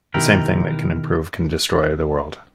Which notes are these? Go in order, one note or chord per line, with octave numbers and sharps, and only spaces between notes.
B2 D#3 E4 G4 A#4